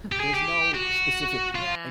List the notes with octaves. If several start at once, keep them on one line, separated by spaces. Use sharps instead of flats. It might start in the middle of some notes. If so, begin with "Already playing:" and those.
G4
G#4
G4
F#4
F4